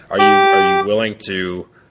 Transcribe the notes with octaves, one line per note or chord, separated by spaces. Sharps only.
G4 D6